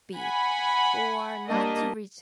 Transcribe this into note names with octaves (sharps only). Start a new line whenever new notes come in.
F#5 G#5 B5
G3 A#3 D4 D#5